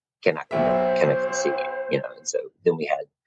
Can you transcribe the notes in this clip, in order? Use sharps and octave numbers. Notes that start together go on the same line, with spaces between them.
B1 C5 E5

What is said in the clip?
"Can I come down? Can I come see you?" You know. And so then we had